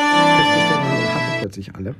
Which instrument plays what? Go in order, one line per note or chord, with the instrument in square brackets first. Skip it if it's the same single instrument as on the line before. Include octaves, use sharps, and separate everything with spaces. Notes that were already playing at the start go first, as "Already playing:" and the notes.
Already playing: [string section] D4 D5
E3 G3 C4 E4
A2 F3 B3 E4
B2 A3 D4 E4 E5